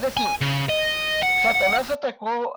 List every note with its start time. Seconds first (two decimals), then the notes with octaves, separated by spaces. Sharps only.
0.17 G#5
0.41 C#3
0.69 D#5
1.23 F#5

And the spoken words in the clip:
decir, Satanás atacó